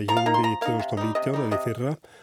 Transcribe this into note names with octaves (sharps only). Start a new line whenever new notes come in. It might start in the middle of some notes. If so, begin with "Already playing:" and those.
F3 A#5
F5
A#3 D#4 A#5
C6
F3 A#5
A#3 D#4 F5
C3
G3 D#4
C3 D#5
G3 D#4
C3 D#5